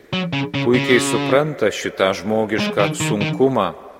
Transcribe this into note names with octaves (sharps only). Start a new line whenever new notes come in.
F#3
C#3
C#3
C#3
G#3
D#3
D#3
D#3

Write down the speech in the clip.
puikiai supranta šitą žmogišką sunkumą